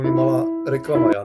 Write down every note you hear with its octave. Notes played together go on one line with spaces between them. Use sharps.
E4
E4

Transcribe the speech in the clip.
mě malá reklama. Já